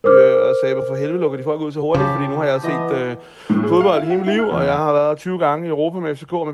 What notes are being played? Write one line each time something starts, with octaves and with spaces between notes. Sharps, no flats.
A#4 C5 D6 F6
C#3 F3 G4 A5
E3 B3 D#5 D#6
A2
G#4
F5
E4
F#4
E4
F6
E2